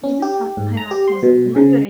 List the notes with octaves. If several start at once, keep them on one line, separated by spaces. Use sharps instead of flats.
C#4
G4
G#2
A#5
G4
C6
B2
C#3